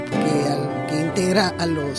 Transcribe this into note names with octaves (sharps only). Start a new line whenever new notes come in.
C3 F3 G#3 A#3 D4 F4